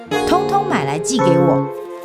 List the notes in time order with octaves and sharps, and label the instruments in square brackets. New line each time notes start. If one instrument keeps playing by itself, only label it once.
[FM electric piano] D3 A#3 F#4 [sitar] G#4
[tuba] C#3 [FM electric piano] A4 B4 C#6 [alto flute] C5